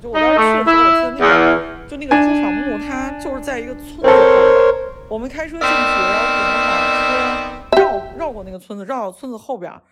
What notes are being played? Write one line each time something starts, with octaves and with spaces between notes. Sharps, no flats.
D#4
A3
E4
E2
D4 G#5
C4 A4 A#4 C5 C#5
B3 C4 D#4 A#4 D5 E5
G4 E5